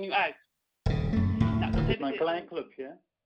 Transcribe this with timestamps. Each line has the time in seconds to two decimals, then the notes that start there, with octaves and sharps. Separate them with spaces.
0.86 D#1 C#3
1.13 F#2 A3
1.40 D2 A2
1.73 D1 D2 E3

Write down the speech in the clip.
nu uit? Nou, dat het is maar een klein clubje, hè?